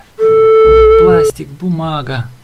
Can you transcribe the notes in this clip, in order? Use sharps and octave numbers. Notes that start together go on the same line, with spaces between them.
A4